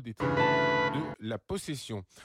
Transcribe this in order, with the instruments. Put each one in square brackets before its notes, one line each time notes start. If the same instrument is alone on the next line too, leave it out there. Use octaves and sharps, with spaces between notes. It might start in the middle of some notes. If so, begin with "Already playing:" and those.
[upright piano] G2 C#3 E3 [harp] B4
[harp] D2 A5 [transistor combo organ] B4